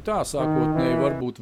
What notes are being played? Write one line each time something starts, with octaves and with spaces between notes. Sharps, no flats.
D#3
E3